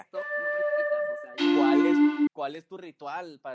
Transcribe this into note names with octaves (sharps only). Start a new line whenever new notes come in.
D5
D4 F4